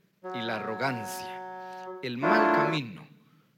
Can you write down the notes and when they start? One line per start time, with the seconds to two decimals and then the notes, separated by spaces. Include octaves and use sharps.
0.24 F#3
2.22 F#3 A3 A#3 D4 E4 F4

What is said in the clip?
y la arrogancia, el mal camino,